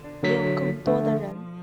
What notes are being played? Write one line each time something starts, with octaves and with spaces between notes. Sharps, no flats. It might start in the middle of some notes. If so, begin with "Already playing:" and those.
D3 F#3 B6
D3 A3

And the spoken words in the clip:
也有更多的人